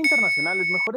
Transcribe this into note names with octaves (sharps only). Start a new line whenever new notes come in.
C#7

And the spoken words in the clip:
internacional, es mejor